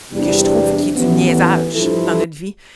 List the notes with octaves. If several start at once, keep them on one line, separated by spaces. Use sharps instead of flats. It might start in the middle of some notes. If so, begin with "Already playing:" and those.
E2 C3 G3 D4
A1 A2 E3 B3
G2 F3 C4 E4 A4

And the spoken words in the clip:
que je trouve qui est du niaisage dans notre vie,